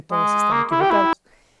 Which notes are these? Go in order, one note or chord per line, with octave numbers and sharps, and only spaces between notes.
G#3
A#3
E4
G4
E4